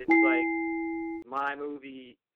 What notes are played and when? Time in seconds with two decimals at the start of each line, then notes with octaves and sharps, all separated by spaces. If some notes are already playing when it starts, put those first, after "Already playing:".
0.08 E4 G#5 C7